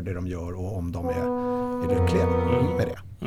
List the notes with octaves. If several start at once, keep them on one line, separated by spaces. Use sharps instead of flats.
B3
F2 B3 A#4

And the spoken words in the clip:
det de gör och om de är, är lyckliga Mm. med det.